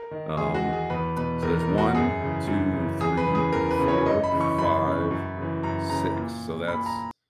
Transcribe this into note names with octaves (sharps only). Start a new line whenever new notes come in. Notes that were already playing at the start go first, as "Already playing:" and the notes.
Already playing: A#4
D#3
E2 G#4
F#4
D#3
G#4
E2 B4
B2 B4
E2 A#4
A#4
B2
F#4
F#2 G#4
C#3 E3
F#2
C#3 E3
E2 G#4
B4
C#3 E3
G#4
E2 A#4
B4
C#3 E3
C#5
F#2 D#5
B5
C#3 E3
C#6
F#2 B5
C#3 E3
F#2
C#3 E3
F#2 A#5
C#3 E3 A#5
A#2
A#2 B5
A#5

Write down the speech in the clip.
Um, so there's one, two, three, four, five, six. So that's